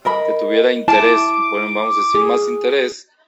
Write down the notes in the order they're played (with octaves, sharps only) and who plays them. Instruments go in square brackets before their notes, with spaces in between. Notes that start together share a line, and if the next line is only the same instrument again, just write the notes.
[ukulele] A#4 D#5 B5
[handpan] E4 [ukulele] A5 [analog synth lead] D6
[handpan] G#4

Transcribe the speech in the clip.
que tuviera interés, bueno, vamos a decir más interés,